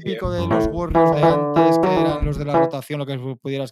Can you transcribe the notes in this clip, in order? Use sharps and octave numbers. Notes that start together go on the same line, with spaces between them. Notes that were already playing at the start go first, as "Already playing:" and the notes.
A2
F#2
A2
D3
D3
D3
E3
D3
E3
D3
E3
F#3
E3
D3
D3
D3
E3